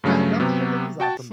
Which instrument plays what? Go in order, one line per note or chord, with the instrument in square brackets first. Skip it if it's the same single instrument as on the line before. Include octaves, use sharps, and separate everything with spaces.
[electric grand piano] G2 C#3 F#3 A3 C#4
C3 F#3 B3 G4
F#4 G5 A5 A6